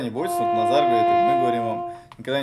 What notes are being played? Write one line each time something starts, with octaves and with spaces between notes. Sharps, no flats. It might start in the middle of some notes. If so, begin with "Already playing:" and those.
F4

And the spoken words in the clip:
не бойтесь, вот Назар говорит, и мы говорим вам, никогда